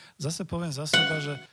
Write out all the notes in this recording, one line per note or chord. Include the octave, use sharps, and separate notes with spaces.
F#5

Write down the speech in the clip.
zase poviem za seba, že